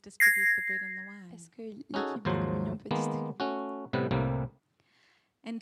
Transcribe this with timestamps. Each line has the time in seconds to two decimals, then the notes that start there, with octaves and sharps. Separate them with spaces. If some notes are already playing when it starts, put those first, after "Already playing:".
0.20 G#6 A#6 C7
1.94 C#4 D#4 F#4 G#4 A4
2.25 D#2 G#2 F3 F#3 C5
2.91 D#3 G#3 A#3 B3
3.40 A3 C#4 F#4
3.93 A2 C3 G3 B3 B4
4.11 C2 A2 C3 G3 A#3